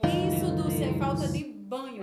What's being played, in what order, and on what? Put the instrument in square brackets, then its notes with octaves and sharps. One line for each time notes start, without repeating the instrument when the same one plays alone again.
[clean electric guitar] C#2 F#2 D#3 E3 D#4 F4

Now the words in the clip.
Oh, Isso, Dulce, é falta de banho.